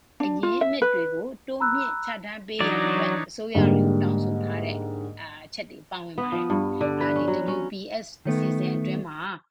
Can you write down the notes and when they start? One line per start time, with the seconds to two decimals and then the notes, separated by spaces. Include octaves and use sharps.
0.20 D4
0.43 F4
0.61 E5
0.82 B4
1.60 A#5 B5 E6 F#6
2.60 E3 F#3 D4 D#4 C#5 D5
3.55 G#2 D3 G3 A#3
6.18 B3
6.32 F3
6.50 G2
6.81 D3
7.01 B4
7.16 C#4
7.28 F#3
7.48 C#4
8.25 D#3 A3 B3